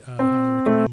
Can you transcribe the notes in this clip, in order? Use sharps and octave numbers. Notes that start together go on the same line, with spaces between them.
C4
A3